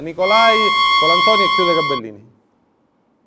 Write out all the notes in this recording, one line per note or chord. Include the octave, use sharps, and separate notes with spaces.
C6 C#6